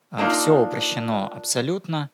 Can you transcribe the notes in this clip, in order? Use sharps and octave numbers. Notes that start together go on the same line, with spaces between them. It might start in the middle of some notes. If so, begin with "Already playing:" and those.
A#3 D4 D#4 F4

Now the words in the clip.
Э, Все упрощено абсолютно.